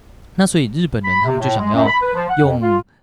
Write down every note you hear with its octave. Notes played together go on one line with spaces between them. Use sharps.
B5
C3
A2
G#3
F#2
B5
B4
F3
F#5
F2
F4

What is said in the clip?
那所以日本人他们就想要用。